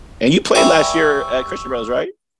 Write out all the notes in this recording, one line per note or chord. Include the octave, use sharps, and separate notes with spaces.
G3 B4 E5 G#5 B5 C#6 D6 E6